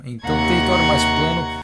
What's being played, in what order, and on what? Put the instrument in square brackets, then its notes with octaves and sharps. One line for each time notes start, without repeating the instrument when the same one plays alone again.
[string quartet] D#2 C3 F#5 A#5 C#6 G#6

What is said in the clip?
Então, território mais plano